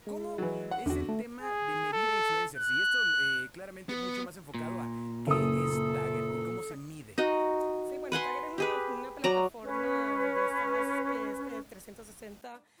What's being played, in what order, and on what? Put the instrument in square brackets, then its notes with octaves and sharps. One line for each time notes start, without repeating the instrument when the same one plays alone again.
[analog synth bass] G#3
[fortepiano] E3 F#3
F#5
[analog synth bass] E2 [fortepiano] D3 F#4
[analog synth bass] A3
[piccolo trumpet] G#4
A4
F#6
[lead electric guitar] B3
[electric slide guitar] A#2
[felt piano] F#1 D#6 [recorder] A4
[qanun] D#4 F#4 D#5
B4 F#5 G#5 C6
G4 G#4 B4
F#3 D5 A#5
[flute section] C#4 B4